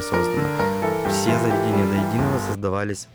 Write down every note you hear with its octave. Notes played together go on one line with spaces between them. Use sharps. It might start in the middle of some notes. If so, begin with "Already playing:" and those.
Already playing: D4 A#4
F3 A#4
D3
G2 A#4
E3 A4
G2 G4
E3 F4
E3 G4
G3
E3
G1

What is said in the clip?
создано. Все заведения до единого создавались